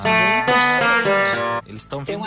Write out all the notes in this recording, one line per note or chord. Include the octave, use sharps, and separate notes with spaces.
A3
B3
A#3
G3
A#2